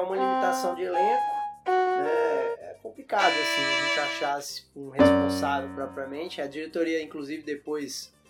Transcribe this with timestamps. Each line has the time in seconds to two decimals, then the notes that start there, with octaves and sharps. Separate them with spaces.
0.16 C4
0.94 G#5
1.66 F#4
2.05 A#4
3.18 E4 D5
4.99 F#2 D5